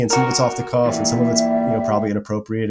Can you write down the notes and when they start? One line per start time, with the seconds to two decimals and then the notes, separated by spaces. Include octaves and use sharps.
0.10 F#4 A#4
0.85 A#2 E3 G3 E5